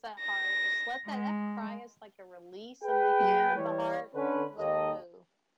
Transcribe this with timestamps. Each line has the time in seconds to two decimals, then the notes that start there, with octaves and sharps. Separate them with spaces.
0.20 A#6
1.08 G#3
2.84 G#4 B4 G5
3.57 E3 G3 C#5
4.15 D3 C#4 B4
4.59 D#2 A4 D#5